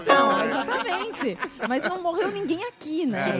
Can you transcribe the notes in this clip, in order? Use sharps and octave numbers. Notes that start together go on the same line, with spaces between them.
C#4 F#4 C#5 F5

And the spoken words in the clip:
então, exatamente. Mas não morreu ninguém aqui, né?